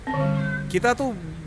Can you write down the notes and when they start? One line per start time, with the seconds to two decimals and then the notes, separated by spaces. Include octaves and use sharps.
0.07 C4
0.14 D3
0.21 G3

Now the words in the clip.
kita tuh